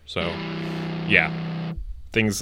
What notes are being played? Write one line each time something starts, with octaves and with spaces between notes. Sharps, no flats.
E3 G3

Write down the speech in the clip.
So, yeah, things